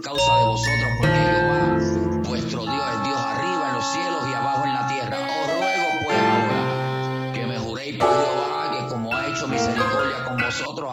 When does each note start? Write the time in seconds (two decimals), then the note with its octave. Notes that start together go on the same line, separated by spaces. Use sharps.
0.15 A#1 C#5 A#5
0.64 A6 A#6 C#7
1.03 D#3 F3
1.53 F2 E3 A3
2.67 C#4 A5 E6
5.12 C#4
5.48 E5
5.61 G5
6.09 A2 G3 F4 A4
6.50 C3 C4
8.00 F#4 G#4 A4 D5 E5
9.11 E4 F6 E7
9.49 A2 A#3
9.76 C5 D#6 G#6
9.99 F6
10.38 F6 F#6 B6 C#7 D#7 E7